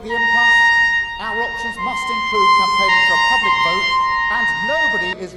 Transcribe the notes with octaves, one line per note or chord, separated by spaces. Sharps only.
A#5
A#5
C6
C6
A#5
C6
A#5